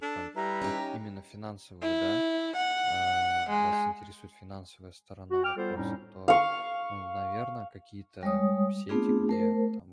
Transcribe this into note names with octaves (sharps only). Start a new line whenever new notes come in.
D4 A4
G3 E4 B4 A#5
C#4 D#4 G4
E4
F#5
G#3
F#4
G5 D6 F6
G3 B3 F4 A4 C5
F2 A2 G3 C#4 D#4
F5 C#6
G3 G#3 C#5 D#6
A3 B3 C4 D4 F4 G#4
A3 A#4 C5